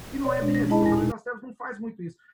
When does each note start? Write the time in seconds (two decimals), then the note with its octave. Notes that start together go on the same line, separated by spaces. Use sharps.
0.24 B2 C#5 D5 C6
0.42 B2 G#3 D4
0.55 C#4 A#6
0.69 G#3 E4 G#4 D#5 A5 B5
0.82 E2 A#2 E4 G#5 A#6
0.98 B2 D#4